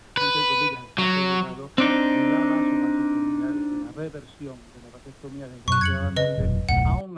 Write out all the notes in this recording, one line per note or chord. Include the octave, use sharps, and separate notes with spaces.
B4
F#3
C4 D4 D#4
F#2 B2 C#6 F#6
F2 G#6 C#7 F#7
C#3 B4 D#5
E1 F#2 A#2
D1 B1 F2 A2 F#5